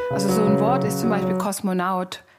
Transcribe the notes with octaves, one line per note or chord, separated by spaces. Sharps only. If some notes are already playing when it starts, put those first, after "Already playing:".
Already playing: B4
C#3
F#3
C#3
F#3
C#3
F#3
F#3